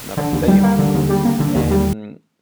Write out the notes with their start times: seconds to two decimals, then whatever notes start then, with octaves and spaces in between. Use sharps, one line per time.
0.17 D3
0.32 D#2
0.48 G3
0.63 A#3
0.79 D3
0.94 D#2
1.09 G3
1.25 A#3
1.40 D3
1.55 D#2
1.71 G3